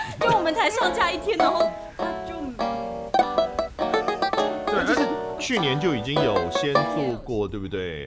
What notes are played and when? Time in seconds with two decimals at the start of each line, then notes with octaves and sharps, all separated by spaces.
0.21 A3 C4 D#4 D#5
0.81 F3 A3 C#4 E4
1.40 G#3 C#4 E4 F#5
1.60 E5
1.99 F#3 A3 E4
2.59 G3 A#3 C#4
3.14 G5
3.19 G3 B3 D4 F#5
3.38 E5
3.59 E5
3.79 D#3 F#3 A#3
3.94 A4
4.08 G#4
4.22 G4
4.33 A4
4.37 D#3 F#3 A3 D4 G#4
4.67 G#4
4.96 F#3 A3 D4 A#4
5.57 G3 B3 D4
6.16 F#3 B3 E4 B4
6.36 C5
6.55 C#5
6.75 E3 G3 A#3 D5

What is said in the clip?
就我们才上架一天，然后他就没了。对，就是去年就已经有先做过，对不对？